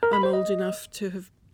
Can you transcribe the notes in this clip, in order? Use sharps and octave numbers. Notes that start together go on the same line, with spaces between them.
A#4
B5
C5
D#5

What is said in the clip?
I'm old enough to have